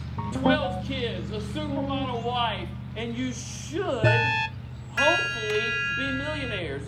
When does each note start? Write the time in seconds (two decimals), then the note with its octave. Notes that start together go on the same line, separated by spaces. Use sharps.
0.17 D#2 G#2 G#3 A#5 C#6
0.32 B2 C4
0.44 F3 A#3 C4 C#4
0.60 C#5 F#5
1.69 C#4
4.04 A#2 D#5 G#5 A5 F#6
4.97 F6 G#6 B6 D#7 F7